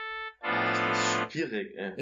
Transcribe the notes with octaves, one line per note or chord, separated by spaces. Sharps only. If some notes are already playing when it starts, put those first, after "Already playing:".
Already playing: A4
A2 F3 B3 D4 F4 A4